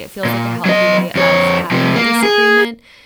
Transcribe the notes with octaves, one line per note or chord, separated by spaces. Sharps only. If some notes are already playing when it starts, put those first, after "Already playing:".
A#2
F#3 D#5
F2 C#5
C3 F3
A#3
G#4